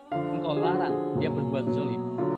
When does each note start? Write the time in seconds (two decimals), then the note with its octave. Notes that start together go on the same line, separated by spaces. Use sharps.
0.12 D3 F3 F5
0.57 G#4
0.63 D3 F3 F#4
0.89 G#4
1.15 A#2 F#3
1.67 B2 F#3
2.18 D3 F#3 F4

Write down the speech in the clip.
engkau larang dia berbuat zolim,